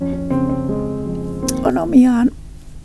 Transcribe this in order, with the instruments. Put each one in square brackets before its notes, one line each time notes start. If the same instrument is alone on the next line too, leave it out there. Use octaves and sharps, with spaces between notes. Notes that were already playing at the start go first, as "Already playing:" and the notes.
Already playing: [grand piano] F2 C#4
C#4
C#3 C4
C4
G#3
F2
D#2 C4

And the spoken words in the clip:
on omiaan